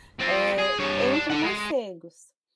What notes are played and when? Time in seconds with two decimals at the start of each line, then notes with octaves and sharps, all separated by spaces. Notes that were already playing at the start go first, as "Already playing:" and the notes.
0.19 C4 F4
0.58 G#4
0.79 G2 C#5
1.13 D4
1.30 A4 F#5
1.43 G#3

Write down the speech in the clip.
é, entre morcegos.